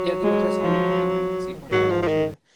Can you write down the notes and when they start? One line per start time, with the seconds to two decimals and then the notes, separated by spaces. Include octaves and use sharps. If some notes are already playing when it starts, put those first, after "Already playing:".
Already playing: F#3
0.23 G#3
0.61 F3
1.72 G#2 F#3
1.90 F3
2.02 F3
2.08 D#3